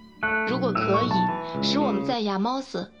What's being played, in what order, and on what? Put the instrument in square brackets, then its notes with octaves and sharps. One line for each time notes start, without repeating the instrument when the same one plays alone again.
[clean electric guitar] A3 [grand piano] F#6
[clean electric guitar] B1
[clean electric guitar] A2 [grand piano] E6
[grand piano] C#6
[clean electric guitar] B1
[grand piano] A5
[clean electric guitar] E3
C#2
C#3